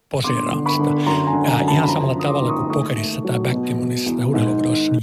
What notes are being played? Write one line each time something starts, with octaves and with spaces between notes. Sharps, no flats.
G1 C6 D6
D3
B5 C#6
D3
F#2 A#5 C6
G#5 A#5
D3
G#5 A#5
F#2
A5 B5
B5
F3 A#5 C6
D3 D#6
C6 D6
D#2
C#6 D#6
A3 C#6 D#6
A3
F#3
B2
B2
E2
G#2
D#3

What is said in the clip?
poseeraamista. Ää, ihan samalla tavalla kuin pokerissa tai backgammonissa tai urheiluvuodossa on